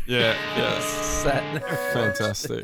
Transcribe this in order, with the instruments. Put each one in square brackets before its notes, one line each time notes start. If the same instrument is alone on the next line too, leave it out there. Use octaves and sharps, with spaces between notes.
[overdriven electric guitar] D3 G#3 [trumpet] D#5
[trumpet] B3 [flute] C#5